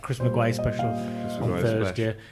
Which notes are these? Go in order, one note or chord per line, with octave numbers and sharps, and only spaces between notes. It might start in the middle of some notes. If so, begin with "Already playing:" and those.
A#2 G3 C5
D#5
A#2 G3 F5
C3 D#3 G3 D#5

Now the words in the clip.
Chris Maguire special Chris on Maguire Thursday.